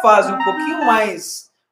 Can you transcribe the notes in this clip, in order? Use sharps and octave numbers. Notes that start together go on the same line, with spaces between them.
C4
A#5
D#4
A5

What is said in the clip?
fase um pouquinho mais